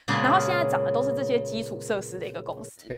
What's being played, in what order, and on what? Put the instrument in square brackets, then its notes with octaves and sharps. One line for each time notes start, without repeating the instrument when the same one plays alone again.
[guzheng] A#2 C#3 G#3 A#3 B3 A5